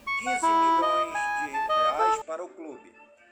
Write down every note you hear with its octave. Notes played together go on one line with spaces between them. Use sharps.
C#6
F#5
E4
D#5
G#5
A5
D#5
A4